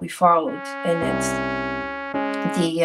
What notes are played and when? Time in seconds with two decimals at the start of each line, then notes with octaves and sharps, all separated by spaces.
0.48 C#4
1.02 C2
2.14 G#3 C#4